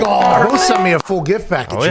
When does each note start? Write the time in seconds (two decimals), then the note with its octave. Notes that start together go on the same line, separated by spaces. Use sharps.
0.20 B3
0.53 F#4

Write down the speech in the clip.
The Bulls sent me a full gift package Oh, yeah.